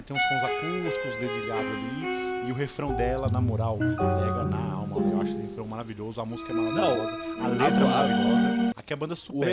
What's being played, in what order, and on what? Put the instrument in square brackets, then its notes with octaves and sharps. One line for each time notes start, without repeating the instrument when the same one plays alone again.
[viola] F#5
G#4
C5
G#4
C4
F#4
[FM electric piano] A1 G4 F#5
F#2 A2
B2 D#4 F#6
F#2 F#3 G4 C#5 F#5 D#6
D3 F#3
G3 G#3 F4 G4 G#4
[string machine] E4 D#6
G3 A#3 F#5 F#6 G6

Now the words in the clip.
Tem uns sons acústicos, dedilhado ali. E o refrão dela, na moral, pega na alma, velho. Eu acho esse refrão maravilhoso, a música é maravilhosa, Não, a letra a, é maravilhosa, aqui a banda supera.